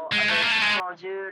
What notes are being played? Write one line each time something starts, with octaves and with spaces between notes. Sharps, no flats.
G#3
A3
A#3
A3
G#3